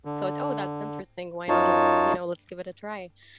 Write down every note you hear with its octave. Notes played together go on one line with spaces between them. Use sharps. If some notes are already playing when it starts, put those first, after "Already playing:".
D3
F#2 D#4 F4 C#5 A5